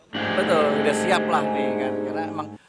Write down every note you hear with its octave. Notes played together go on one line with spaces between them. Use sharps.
G#2 A3 D4 G4 G#4